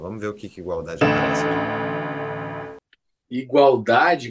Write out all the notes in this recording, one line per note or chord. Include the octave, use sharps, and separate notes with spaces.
A1 D2 E7